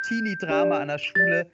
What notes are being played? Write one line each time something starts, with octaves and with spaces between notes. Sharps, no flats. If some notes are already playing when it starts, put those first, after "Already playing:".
Already playing: G6
D4 G4 D5
G4 D5 A6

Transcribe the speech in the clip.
Teenie-Drama an der Schule.